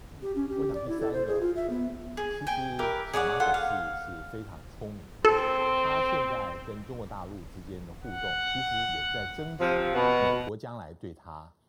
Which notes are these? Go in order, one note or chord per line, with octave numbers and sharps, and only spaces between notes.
G4
C#4
G4
D5
E4
A4
C5
G#4
F4
E5
B3
G#4
G5 G#5
G4 A#4 B4 E5
G#4 C#5 D5 F#5
F4 A4 F#5
F5
C4 A4
F#5
C3 F3
B2 F#5